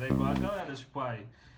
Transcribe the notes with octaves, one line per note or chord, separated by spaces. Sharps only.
C2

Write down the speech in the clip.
É igual a galera, tipo, ai.